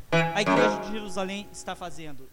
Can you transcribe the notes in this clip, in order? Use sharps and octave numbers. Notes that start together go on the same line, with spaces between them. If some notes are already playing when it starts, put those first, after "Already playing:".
E3
F#2
G#2